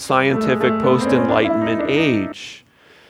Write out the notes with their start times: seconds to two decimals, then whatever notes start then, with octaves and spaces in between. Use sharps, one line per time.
0.09 G3
0.32 A3
0.43 G#3
0.61 A3
0.83 B3
1.00 C4
1.06 C#4
1.17 C#4
1.28 D4
1.44 E4
1.61 D#4
1.79 D4
1.95 D#4